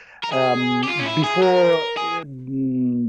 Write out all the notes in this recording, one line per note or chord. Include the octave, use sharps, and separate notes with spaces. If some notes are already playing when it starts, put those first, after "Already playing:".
A#4
G#4
G4
F4
C#4
E4
G#4
A#4
G#4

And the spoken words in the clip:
um, before um,